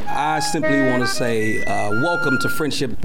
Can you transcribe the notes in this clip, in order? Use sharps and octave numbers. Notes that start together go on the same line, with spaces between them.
G#5
D#4
G4
D#5
B6
F6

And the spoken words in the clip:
I simply want to say uh, welcome to Friendship.